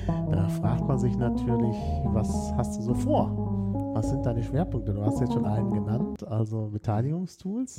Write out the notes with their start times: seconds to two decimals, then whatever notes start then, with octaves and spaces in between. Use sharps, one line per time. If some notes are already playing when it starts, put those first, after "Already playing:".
Already playing: G#1 G2
0.08 E3
0.27 D#3
0.37 E3
0.64 B1 A#2 E3
0.81 G#3
0.92 G3
1.21 A#3
1.35 B3
1.49 A#3
1.63 G#3
1.77 E1 D#2 C#3
2.06 G3
2.29 G3
2.34 G#3
2.90 G#1 G#2 B3
3.18 G#3
3.38 G#3
3.46 G3
3.75 C#4
4.03 G#1 G2 C#4
5.07 C#4
5.16 C#2 C#3 B3
5.30 A#3
5.44 G#3
5.58 G3
5.72 G#3
6.00 G#3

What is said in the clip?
Da fragt man sich natürlich, was hast du so vor? Was sind deine Schwerpunkte? Du hast jetzt schon einen genannt, also Beteiligungstools.